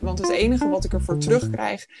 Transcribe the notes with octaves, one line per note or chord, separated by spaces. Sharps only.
D#2
F4
C2
D4
D#1
C2
D3
D3
A2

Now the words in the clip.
Want het enige wat ik ervoor terugkrijg